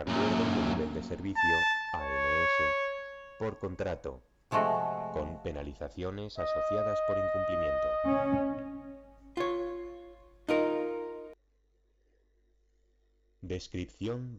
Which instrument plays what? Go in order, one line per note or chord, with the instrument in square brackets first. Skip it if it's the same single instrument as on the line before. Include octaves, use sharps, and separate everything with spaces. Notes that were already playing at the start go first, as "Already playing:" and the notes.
[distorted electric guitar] F#2 A#2
[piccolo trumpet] A5
C#5
[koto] C3 F3 G#3 A3 F#4
[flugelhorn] D#5
[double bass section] C#4
[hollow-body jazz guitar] F4 C#5
D#4 F4 A#4